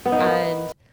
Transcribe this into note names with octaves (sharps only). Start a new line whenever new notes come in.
B3
D#4
A#3
B4